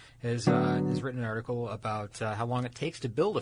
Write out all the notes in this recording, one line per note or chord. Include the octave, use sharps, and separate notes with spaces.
D3 F#3 B3